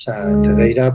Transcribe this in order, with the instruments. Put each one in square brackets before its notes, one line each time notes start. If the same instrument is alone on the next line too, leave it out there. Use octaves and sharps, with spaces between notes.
[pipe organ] D2 G#3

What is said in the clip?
sea, en Cedeira,